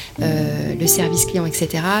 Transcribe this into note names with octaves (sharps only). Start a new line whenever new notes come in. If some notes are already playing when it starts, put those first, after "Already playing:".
A#2 F3 A3 D4
F4
G4
G4
A4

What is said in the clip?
le service client, etc.